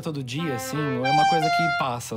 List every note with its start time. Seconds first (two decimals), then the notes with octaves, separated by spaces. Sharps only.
0.38 C4
0.73 A3
1.04 G5
1.42 F5